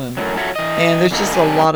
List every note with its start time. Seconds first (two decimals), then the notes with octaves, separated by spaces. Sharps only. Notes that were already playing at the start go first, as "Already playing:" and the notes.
0.17 F#2 A2 C3 F#3
0.36 F#3 F4 F#4 A4 C#5 E5
0.56 E3 D#5
1.11 E2 B2 D3 G#3 A#3 D#4
1.34 F#2 C3 D4 G4 G#5